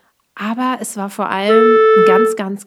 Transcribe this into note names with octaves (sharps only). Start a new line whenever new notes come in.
A4